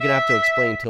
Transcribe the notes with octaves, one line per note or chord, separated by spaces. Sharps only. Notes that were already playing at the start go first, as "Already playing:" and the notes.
Already playing: E5
B6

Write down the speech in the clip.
going to have to explain to